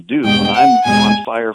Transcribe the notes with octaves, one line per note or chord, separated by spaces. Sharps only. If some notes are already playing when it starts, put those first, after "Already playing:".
E2 B2 G#3 G5
F#5
E2 B2 G#3 G#5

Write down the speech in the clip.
do when I'm on fire